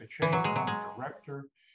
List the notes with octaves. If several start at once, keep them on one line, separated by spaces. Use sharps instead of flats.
E3
F#3
G#3
F#3
G#3